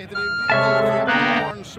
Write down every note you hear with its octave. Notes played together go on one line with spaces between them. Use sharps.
F6
C3 G#3 A4 C#5 E5 A5
D3 A#3 B3 B4 G5 A#5 F#6